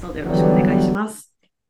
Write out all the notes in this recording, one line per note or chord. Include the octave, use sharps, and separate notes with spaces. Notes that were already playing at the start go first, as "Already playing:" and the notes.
D3 E3 F#3 G3 B3